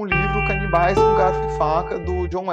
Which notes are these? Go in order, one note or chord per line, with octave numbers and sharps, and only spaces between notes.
A1 D3 G4
A4
D#2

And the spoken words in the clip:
o livro Canibais com Garfo e Faca, do John